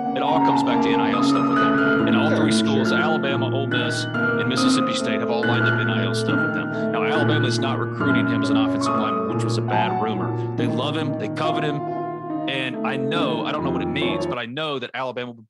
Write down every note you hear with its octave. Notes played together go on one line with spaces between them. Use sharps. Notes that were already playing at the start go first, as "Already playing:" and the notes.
Already playing: A#3 C#4 F#5
C#3 A#5
A5
A#3 A5
A5
C#3 D#6
D#6
A3 F#6
F6
A2 F6
A2
F3 F6
A#2
D#3 F#6
A#3 F6
C4 D#6
A3
A#2 F#6
F6
F#6
A3
D#3 F6
A3
A#2 F#6
A#2
F#2 F6
C#4
C#6
A3 D#6
A#2
F#5
F#3 A5
A#2
D#3
D#3
F4 F5
F4
D#4
A3
D#3
F2
F3 C#5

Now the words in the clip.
It all comes back to NIL stuff with him. And all sure, three schools, sure. Alabama, Ole Miss, and Mississippi State have all lined up NIL stuff with him. Now, Alabama is not recruiting him as an offensive lineman, which was a bad rumor. They love him, they covet him. And I know, I don't know what it means, but I know that Alabama would